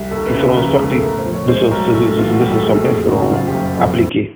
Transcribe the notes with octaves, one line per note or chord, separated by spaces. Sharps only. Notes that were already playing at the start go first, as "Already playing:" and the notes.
Already playing: C2
D#2 A4
B4
C#3
B4
F3 A#4
G#4
E1 G#4
A4
A2 A#4
C5
F3
C#5
G#3 C5
B1 A#4
A2 A4
A4
E3 F4
F#4
G3 G4
A4
A#1 G#4
A4
F2 G#4
C#3 F#4
F#1 F4
G4
F#1
F2